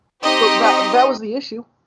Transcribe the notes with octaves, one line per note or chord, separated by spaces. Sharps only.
C4 D#4 G4 D#5
D#5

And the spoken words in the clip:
So that that was the issue.